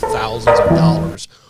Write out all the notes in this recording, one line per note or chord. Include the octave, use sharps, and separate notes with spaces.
A4
A#4 B4 D5 D#5 G5
E2 E3